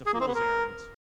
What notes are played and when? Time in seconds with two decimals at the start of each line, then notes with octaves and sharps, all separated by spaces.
0.06 G#4
0.13 A#3
0.20 C4
0.28 B3
0.35 A#4